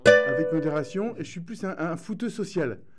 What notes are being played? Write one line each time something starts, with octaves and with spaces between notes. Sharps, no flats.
B4 D5